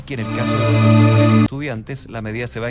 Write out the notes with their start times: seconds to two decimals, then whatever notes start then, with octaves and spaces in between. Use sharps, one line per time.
0.12 A2 D4 D#6